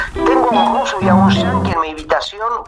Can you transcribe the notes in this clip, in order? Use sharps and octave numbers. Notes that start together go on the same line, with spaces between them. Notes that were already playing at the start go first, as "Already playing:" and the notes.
E4 G4
A#3 D#5 E5 G#5
C#5
F#2 A#2 G3
C2 F#2 F4 E5